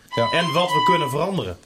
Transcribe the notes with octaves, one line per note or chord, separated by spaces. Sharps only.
B5
C6
B5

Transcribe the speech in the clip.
Ja. En wat we kunnen veranderen.